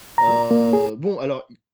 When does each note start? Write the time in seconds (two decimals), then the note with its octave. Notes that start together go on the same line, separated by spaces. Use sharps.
0.18 A#5
0.51 A#3
0.73 G#4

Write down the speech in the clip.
Euh, bon, alors